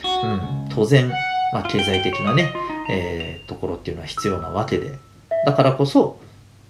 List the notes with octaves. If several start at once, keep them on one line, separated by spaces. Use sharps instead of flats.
F#4
C#2
F#5
F4
G5
G5
C#5
D#6
D#5
F4
D#4
A#5
F7
E6
E5